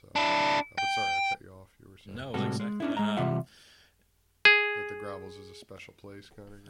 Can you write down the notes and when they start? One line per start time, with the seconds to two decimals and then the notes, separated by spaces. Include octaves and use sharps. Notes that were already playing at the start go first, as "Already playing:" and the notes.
0.16 D4 E4
0.78 G5
2.34 A2 C3 G3 G#3 F#4 A4
2.60 G#3
2.80 C#4 D4 E4
2.97 G#3 A#5
3.17 C3 E3 G3 F4 E5 F#5
4.45 G#4